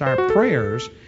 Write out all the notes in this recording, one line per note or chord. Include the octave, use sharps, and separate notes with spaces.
C5
F#4
A4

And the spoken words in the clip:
our prayers